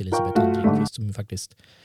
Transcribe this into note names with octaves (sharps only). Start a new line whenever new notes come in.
F4 A#4 G5 C#6
A3 F4 F#4
G#2 D3 G3 A3